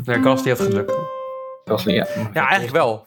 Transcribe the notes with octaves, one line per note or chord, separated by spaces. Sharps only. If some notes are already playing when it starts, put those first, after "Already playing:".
C4
G3
C5
F#3
D5